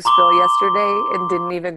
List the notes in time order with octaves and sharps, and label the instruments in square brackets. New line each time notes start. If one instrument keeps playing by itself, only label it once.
[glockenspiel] A#5 C6 D6 G7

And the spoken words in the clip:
spill yesterday and didn't even